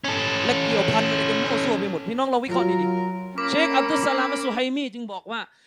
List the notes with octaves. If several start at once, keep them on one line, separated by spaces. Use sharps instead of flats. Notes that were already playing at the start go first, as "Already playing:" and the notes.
C#4 A4
F#3 F4 A#4
A#3 C#4 A#4 B5 D6